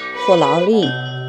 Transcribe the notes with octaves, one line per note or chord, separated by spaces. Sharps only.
B4